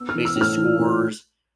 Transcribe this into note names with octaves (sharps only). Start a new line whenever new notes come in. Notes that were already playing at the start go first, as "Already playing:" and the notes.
Already playing: B3 E6
F6
E3
E6
A2
F6
E3
A2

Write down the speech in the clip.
basically scores